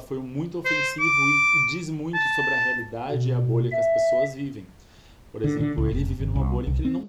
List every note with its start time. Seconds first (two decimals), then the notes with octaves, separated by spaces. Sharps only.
0.65 C5
1.00 D6
2.14 A5
3.11 B2
3.72 E5
5.44 D3
5.61 D3
5.78 C#2
5.92 F1
6.20 G#1
6.36 C2
6.67 C2
6.85 C4